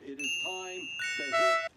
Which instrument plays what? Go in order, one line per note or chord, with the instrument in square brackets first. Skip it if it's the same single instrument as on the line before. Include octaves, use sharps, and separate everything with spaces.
[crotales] E7 F7
F#6 A#6 C#7
[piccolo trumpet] E5